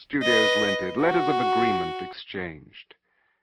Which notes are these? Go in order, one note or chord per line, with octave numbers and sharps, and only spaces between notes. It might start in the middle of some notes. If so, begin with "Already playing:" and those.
B4 D#5
F#4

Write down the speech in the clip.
studios rented, letters of agreement exchanged.